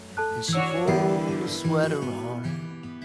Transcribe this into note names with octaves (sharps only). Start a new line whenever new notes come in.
A4 A5 F#6
D4 F#4 C#5 E6
D3 A#4 E5 C7